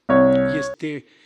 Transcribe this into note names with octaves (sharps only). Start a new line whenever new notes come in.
C2 C#5